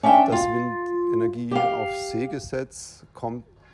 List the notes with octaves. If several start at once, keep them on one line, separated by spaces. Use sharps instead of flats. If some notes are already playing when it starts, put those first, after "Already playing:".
C#4 D4 E5 G5
F4
G4 F5